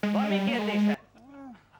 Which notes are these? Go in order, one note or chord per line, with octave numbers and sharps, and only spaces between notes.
G#3
G3
A#3
G#3